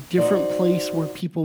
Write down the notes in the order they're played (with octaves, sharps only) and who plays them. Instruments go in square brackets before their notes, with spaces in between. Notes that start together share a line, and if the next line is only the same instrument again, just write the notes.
[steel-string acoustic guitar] D#4 F#4 C5 D5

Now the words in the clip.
different place where people